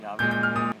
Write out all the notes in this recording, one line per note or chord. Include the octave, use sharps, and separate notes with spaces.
A#2 G#3 G6
G6
F6
A#2 G#3 D#6